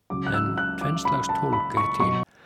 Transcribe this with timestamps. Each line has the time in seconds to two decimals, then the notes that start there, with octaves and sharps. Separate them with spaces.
0.10 C#2 C#3 F#3 D6
0.27 F#6
0.34 E6
0.58 F#6
0.81 D6
1.05 B5
1.29 A5
1.53 B5
1.77 C#6
2.00 B2 F#3 C#6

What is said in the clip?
en tvennslags tólk er til.